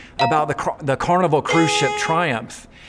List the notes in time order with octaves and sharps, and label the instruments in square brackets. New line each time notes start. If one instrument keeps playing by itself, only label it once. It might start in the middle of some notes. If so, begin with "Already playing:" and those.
[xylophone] F5 A#5
[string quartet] G#4 [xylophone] B4 C7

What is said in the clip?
about the, the Carnival cruise ship Triumph.